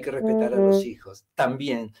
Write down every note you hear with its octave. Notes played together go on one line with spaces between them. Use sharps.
A3
G3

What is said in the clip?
que respetar a los hijos también.